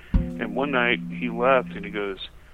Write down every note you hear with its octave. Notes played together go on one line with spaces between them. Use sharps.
F3 B3